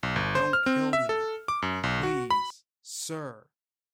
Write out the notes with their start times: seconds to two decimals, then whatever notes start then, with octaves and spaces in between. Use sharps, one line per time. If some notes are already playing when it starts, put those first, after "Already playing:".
0.03 B1
0.16 G1
0.35 C5
0.53 F6
0.66 C4
0.93 E5
1.09 A4
1.48 D6
1.62 F#2
1.83 B1
2.03 F#4
2.30 B5